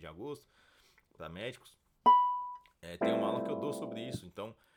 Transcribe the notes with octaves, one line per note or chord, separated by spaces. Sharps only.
B5
G3 A3 C4 E4 F4 B4